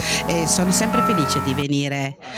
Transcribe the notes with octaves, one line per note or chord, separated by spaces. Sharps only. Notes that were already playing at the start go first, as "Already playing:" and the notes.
Already playing: C#2 B2 E3
A2
B1
B1
C#3 E6
F#2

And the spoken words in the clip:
e sono sempre felice di venire